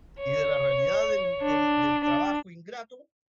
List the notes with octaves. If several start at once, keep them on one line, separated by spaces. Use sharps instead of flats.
C#5
D4
D4